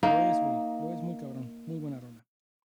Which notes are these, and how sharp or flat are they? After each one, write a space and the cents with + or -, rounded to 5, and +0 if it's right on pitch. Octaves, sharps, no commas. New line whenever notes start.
A#3 +0 D#4 +15